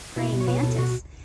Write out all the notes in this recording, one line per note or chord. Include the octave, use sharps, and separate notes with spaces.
B2 E4
B2
C#5
B2 B4
B2 A4
B2 F#4